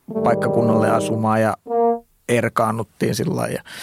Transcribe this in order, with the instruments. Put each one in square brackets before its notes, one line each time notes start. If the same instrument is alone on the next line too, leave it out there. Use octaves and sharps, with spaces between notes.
[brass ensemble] G#2 D#3 G3 A3
A#3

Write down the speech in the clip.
paikkakunnalle asumaan ja erkaannuttiin sillä ja